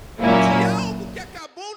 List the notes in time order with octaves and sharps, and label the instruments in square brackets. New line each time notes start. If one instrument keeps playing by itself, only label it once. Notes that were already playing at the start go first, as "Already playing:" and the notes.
[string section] A#2 F#3 A#3 C#4 E4